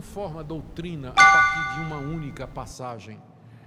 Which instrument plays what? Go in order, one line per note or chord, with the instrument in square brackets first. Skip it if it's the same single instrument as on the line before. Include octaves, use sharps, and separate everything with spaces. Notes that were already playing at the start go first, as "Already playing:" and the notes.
[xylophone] G5 D6 F#6 C7